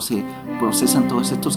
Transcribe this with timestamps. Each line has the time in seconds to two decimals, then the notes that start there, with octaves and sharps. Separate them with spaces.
0.14 C3 E3 G3 C4
0.47 B3 D4
0.80 C4